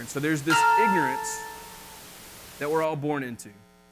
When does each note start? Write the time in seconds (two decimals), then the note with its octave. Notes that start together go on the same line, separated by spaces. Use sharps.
0.50 A4 A#5 F6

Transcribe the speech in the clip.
And so, there's this ignorance that we're all born into,